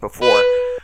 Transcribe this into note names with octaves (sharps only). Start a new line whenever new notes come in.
B4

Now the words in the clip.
before.